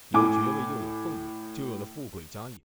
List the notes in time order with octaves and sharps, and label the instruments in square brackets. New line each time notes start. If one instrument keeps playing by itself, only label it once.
[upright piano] A2 G#5 D6